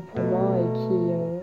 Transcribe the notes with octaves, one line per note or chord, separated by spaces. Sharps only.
B2 A3 B3